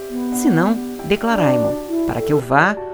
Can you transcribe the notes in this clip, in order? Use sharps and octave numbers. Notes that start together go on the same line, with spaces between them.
B3
D4
E4
A4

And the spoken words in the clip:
Se não, declarai-mo, para que eu vá